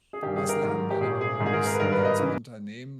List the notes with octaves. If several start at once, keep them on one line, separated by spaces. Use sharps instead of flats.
G#4
G2 D#3 G4
G#4
A#4
G#2 D#3
G4
A#2 G#4
G#4
G#2 D#3
G#4
A#4
A#4
B4
G2 D#3 A#4
B4
D#5
C#3 E3